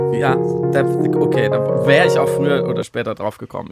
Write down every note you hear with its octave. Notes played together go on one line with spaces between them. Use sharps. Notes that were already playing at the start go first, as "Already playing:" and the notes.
Already playing: C#3 F#4 A#4
F3 F4 G#4
C#3 F4
F4
F3 D#4 F#4
F#4 A#4
C#3 G#4 C5
C5 D#5
F3 A#4 C#5
A#4 C#5
C#3 F#4 A#4
F3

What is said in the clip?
Ja, da, okay, da wäre ich auch früher oder später drauf gekommen.